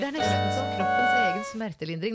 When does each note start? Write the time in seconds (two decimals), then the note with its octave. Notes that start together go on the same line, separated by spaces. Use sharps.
0.20 G2 A3 D#5 F#5
0.80 C#5 F#5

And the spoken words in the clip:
Det er nesten som kroppens egen smertelindring.